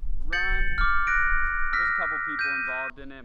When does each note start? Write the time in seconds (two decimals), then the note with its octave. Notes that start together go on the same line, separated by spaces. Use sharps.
0.33 G6 A6 C#7 F#7
0.78 D6 F6
1.07 F#6 A#6 D7
1.73 E6 F6 A#6 B6
2.39 G6 D#7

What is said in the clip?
run. There's a couple people involved in it.